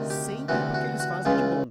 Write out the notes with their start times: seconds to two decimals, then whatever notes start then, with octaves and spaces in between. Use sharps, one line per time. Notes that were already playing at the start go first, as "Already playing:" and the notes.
Already playing: D2 C3 D#3
0.10 G4
0.48 D2 C3 E3 F#4
0.74 F#4
1.00 F#4
1.25 C#2 C#3 E3 F4